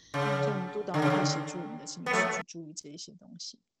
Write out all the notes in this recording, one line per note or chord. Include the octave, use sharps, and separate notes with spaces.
C#3
D3
C#3
D3
B3
F#3 A3